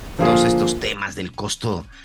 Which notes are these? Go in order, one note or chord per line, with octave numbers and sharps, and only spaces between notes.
D3 F3 A#3 F4 G#4